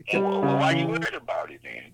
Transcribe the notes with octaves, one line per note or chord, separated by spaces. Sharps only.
G3
C#3
E3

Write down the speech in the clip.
Well, well, why you worried about it then?